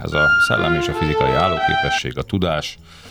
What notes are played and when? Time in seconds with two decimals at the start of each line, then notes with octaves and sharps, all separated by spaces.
0.14 F6
0.58 F4
0.94 A4
1.29 E5
1.60 G5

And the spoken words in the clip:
Ez a szellem és a fizikai állóképesség, a tudás,